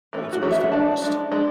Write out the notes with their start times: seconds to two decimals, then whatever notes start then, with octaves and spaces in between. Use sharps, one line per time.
0.13 E3 A3 C#4
0.33 F#4
0.42 E3 A3 C#4 G#4
0.52 E5
0.61 F#5
0.72 G#3 D4 A5
1.02 G#3 D4
1.32 G#3 D4